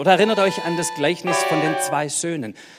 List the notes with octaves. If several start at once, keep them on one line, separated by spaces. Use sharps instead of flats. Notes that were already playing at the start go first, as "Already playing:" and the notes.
B4 A5
E4 F#4 G4 C#5 D5 G#5
C#5 G5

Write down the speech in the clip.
Oder erinnert euch an das Gleichnis von den zwei Söhnen,